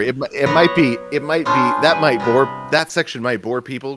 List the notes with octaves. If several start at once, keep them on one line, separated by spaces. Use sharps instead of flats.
F#3 B3 B4 C#5 F#5 A#5
B3 C#4 D4 F4 G#4 C5
G3 B4 G#5
C3 B3 B4